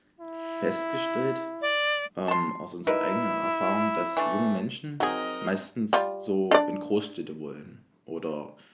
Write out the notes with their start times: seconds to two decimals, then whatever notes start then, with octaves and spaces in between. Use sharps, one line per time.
0.20 E4
1.61 D5
2.28 A5 C6
2.87 D#4 E4 A#4 B4
4.17 E3 A3 D4
5.00 F#3 C4 D#4 G#4 A#4 D#5
5.93 G3 F4
6.51 D4 D5